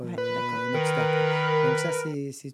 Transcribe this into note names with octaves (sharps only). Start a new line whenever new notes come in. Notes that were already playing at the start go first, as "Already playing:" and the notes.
B4
D#3 A#4